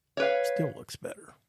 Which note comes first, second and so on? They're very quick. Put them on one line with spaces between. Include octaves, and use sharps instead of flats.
C#5 B4 F5